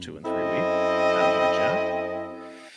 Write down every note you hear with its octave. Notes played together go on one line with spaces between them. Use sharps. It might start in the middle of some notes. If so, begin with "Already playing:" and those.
F#2 C4 E4 A4 D#5